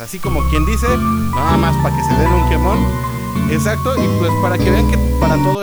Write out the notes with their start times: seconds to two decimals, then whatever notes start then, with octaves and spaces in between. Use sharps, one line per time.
0.24 C2 C3 E3 C#6
0.40 C#6
0.55 D#6
0.86 E2 C3 F3 A3 D6
1.33 B5
1.48 D2 C#3 E3 G3 A#3 A#5
1.80 A5
2.10 C2 B2 F#3 B3 E4 A5
2.26 B5
2.72 C#2 B2 F#3 A#3 C6
3.04 C6
3.35 E2 C#3 F#3 A3 C#6
3.97 G#2 E3 G3 B3 D#4 C6
4.29 B5
4.59 C2 B2 G#3 B3 D4
5.22 C#3 F#3 A#3 D4 A#5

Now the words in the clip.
Así como quien dice, nada más para que se den un quemón. Exacto, y pues para que vean que para todo